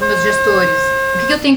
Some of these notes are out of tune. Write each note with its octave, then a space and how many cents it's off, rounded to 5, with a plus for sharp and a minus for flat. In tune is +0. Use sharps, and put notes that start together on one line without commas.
C5 +35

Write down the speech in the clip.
meus gestores, o que, que eu tenho